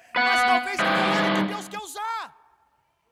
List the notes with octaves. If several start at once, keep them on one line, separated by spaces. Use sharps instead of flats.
B4 F#5
G3 D#4 B4 C5 D#5 E5